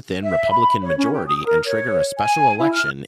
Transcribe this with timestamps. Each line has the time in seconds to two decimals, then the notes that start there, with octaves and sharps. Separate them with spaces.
0.23 E5
0.49 B5
0.83 C#5
0.97 C#4
1.12 G4
1.27 D#6
1.46 A#4
1.65 C#5
2.18 G#5
2.59 E4
2.73 F6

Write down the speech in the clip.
thin Republican majority and trigger a special election